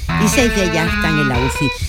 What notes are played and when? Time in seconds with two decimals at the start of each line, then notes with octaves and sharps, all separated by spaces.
0.09 E2
0.32 A3
0.87 G#3
1.34 A#4 B4
1.56 B4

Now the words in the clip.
y seis de ellas están en la UCI.